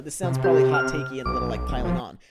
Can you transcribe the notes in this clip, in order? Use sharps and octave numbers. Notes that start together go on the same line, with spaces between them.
C3
G4
F6
B1 D6
D1
F3